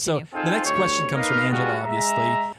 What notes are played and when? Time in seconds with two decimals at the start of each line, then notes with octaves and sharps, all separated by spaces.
0.33 C4 D#4 F4 G#4 A4 C5
0.64 D2 G3 C#5
1.14 A#3 D#4 A#4 B4 D#5 F5
1.49 G3 G#3 B3 D4 F4 F#4
1.82 G#3 E5 A#5